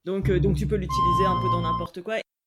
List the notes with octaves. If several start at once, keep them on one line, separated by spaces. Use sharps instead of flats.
C2 D3
A#1 C3 C6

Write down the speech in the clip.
Donc, donc tu peux l'utiliser un peu dans n'importe quoi.